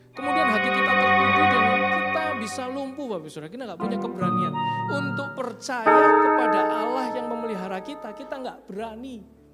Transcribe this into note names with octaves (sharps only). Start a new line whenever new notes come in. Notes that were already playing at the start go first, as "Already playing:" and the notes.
G2 C5 F#5 C#6 D#6 A#6
G3 B3 F4
A#2 D3 F#3 D#6
A#5
F6
D#4 G#4 A4